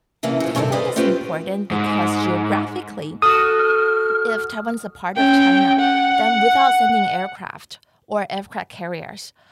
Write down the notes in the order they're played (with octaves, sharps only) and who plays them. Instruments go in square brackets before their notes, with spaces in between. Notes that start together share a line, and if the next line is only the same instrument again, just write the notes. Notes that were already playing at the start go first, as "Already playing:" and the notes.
[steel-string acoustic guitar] C3 E3 A#3 C#4 D4
C#3 F3
G2 C3 D#3 C#4 A4 A#4
B4 C5 D5 D#5 F5
C4 C#4 F4 G4 B4 C5
[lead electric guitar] G#2
[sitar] F#4 A4 [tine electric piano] D#6 [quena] F6
[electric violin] C#4 G5
F#5